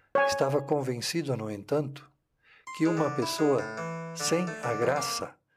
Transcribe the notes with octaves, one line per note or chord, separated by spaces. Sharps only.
C#5 G#5
C6
G#3
D3
E4
G#3
A2
E3
D3
A3
D3
F2
A#3